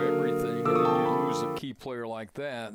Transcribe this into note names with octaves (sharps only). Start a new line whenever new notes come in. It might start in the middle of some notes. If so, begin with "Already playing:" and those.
Already playing: D3 F#3 A#3 D#6 F6
D3 F3 A#3 D6 E6
C#6 D#6
G5 A5
G5 A5
A5 B5